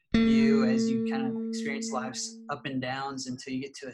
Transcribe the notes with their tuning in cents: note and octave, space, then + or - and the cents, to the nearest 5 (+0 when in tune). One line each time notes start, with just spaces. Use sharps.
A3 +45